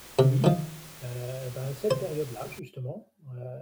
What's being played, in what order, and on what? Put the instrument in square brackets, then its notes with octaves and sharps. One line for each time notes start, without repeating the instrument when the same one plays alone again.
[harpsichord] C3
D#3 F3
C5